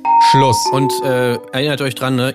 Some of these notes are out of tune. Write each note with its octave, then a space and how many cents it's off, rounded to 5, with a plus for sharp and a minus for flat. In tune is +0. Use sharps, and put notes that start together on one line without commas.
G5 +5 A#5 -10
F#4 +0 A5 +0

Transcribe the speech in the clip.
Schluss. Und äh, erinnert euch dran, ne?